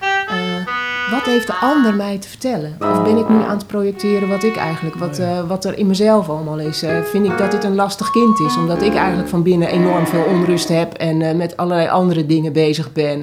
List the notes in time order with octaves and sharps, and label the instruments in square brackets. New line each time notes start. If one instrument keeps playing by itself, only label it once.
[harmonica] G4
A4
B3
A4
F#3
[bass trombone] G#2 [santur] D#5 E5 B5
[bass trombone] A#1
[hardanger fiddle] F#4
[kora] F#4
G#4
A#3 F#4
G#4
[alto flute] C#6
[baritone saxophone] B3
[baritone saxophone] D2 [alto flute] F4
[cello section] D#3 C#4 D4 E4 F#4 D#5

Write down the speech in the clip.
eh, wat heeft de ander mij te vertellen? Of ben ik nu aan het projecteren wat ik eigenlijk, wat, Oh ja. eh, wat er in mezelf allemaal is? Eh, vind ik dat dit een lastig kind is, omdat ik eigenlijk van binnen enorm veel onrust heb en eh, met allerlei andere dingen bezig ben.